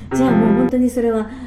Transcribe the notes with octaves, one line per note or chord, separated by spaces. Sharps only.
C3
F3
G3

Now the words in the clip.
じゃあもう本当にそれは